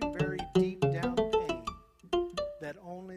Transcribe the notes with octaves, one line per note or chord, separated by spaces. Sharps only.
D4
D3
G5
F#3
C#3
B3
A3
A4
E4
D6
F4
D5